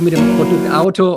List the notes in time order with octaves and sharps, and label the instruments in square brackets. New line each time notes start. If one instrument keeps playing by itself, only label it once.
[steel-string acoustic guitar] E3 F#3 A#3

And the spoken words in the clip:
mit dem Produkt Auto,